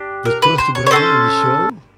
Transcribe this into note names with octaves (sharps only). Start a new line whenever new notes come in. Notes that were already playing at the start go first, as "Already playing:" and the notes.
Already playing: D4 G4
A#4
B4
C5
C#5
C#5
C#4 F#4 A4 C5